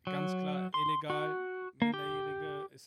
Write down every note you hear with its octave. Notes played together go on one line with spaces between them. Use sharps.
F#3
C6
F#4
A#3
G4